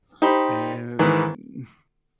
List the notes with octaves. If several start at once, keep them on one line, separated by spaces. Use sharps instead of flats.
D#4 G4 C5 B5
G#2 D#3 E3 B4